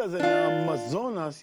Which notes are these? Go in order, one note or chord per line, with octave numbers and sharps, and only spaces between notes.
D4 F4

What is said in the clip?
הזה מהמזונס